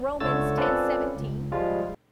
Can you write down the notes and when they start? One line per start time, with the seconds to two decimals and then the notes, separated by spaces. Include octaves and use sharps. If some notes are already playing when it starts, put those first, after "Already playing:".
0.20 C#2 D3 A3 C#5 E6 A6
0.58 C4 C#4 F4 A4 B4 D5
1.17 C#2
1.52 F3 G3 G#3 F4